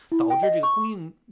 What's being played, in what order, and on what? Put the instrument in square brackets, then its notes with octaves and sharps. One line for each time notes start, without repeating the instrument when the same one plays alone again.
[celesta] E4
G5
D#5
C#6